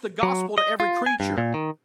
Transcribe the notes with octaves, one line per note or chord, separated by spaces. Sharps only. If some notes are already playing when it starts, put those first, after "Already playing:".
F#3
D#5
F4
G#5
G2
A#2
D#3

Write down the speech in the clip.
the gospel to every creature.